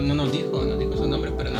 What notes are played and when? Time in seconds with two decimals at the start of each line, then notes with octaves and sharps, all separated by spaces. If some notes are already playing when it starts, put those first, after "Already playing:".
Already playing: B4
0.23 D3 B3 D4 G4
0.38 A4
0.51 G4
0.59 G2 D3 A3 D4 A4
0.78 G4
0.96 A2 E3 G3 B3 A4
1.35 G3 E4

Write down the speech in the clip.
no nos dijo, nos dijo su nombre, pero no.